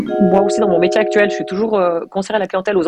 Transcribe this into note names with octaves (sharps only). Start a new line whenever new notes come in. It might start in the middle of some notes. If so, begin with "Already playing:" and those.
F4 G#4 D#5 F#5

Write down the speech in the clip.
moi aussi dans mon métier actuel, je suis toujours euh, conseillère à la clientèle aux